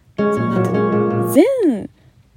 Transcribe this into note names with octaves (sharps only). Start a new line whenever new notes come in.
G#3 C#4
A#2 C#4
A#2 F#3
G#3 C#4
A#2 G#3
A#2